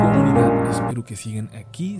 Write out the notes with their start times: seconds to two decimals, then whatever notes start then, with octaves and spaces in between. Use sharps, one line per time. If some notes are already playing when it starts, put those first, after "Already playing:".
Already playing: A#1 G2 G#3
0.13 C#4
0.35 A#2